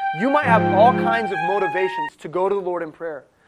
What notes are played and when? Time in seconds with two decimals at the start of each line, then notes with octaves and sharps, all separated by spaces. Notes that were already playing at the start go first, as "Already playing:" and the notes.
Already playing: G5
0.42 G#2 F3
1.31 G#5
1.76 A#5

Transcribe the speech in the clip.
You might have all kinds of motivations to go to the Lord in prayer.